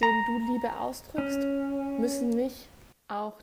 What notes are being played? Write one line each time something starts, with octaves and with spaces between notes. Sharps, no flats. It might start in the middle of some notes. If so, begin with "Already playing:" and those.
A#5
C#4